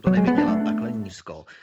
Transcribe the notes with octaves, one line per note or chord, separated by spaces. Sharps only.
F#3
G#3
B3
D4
A3